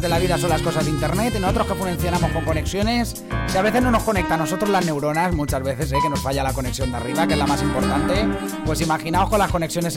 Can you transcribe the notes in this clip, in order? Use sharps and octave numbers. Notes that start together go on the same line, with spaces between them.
C#3 F3
F1 A#3
G#1 G#2 D3
G1
D#4
B6
B5
G3 D4 E4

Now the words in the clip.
de la vida, son las cosas de internet. Y nosotros que funcionamos con conexiones, si a veces no nos conecta a nosotros las neuronas, muchas veces, ¿eh? Que nos falla la conexión de arriba, que es la más importante. Pues imaginaos con las conexiones